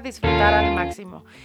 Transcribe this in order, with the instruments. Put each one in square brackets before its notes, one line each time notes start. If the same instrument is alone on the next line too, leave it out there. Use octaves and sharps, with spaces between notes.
[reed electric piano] D#2 [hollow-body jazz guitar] A#3 C#4 A4 [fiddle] F4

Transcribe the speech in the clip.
disfrutar al máximo?